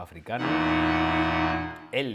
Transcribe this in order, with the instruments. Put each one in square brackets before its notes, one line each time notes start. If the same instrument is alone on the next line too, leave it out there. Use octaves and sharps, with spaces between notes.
[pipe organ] E2 A#2 F#5 [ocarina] D#4